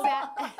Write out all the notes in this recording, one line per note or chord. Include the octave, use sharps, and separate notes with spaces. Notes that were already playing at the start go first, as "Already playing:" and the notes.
G#5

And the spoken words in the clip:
O sea,